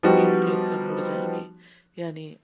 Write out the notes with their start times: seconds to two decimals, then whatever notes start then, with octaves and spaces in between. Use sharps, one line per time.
0.03 F3 G3 B3 D#4 F#4 G4